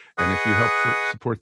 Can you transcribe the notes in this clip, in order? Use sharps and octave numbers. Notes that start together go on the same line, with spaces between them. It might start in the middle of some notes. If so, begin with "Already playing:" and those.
G#4 B4 D#5 F#5 C#6 D#6